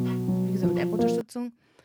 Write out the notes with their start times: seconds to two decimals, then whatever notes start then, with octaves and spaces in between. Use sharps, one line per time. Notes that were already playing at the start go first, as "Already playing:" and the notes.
Already playing: B2 F#3
0.28 F#3
0.63 F3
0.99 A#3